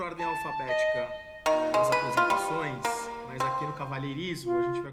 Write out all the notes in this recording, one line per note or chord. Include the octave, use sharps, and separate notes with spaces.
A5
D#5
D#3
G#3
B4
F4
G3
A#3
C4
F4